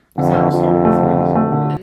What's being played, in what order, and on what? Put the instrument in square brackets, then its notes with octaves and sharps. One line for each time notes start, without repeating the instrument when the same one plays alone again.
[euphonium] F2 [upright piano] D3
[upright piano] D3
[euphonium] F2 [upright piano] F3
[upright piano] F3
A3
D3
D3
A3
D3